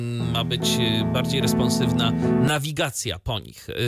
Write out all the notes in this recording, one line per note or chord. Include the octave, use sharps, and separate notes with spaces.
E2
B2 A3
E2
B2 A3
E2
B2 A3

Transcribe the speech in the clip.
ma być bardziej responsywna nawigacja po nich.